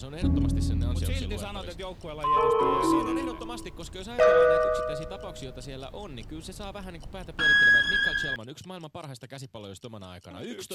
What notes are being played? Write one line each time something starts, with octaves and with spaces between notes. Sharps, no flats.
E1 B1 E2 C#4
C6
A4 A#4 D#5 G#5 A5 C#6
C#4 F#4 C5 B5 C#6
E4
B4 D#5 D6 D#6 F#6
G#6